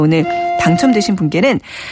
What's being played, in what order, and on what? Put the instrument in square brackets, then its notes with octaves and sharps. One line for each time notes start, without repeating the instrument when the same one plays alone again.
[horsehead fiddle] F4 F5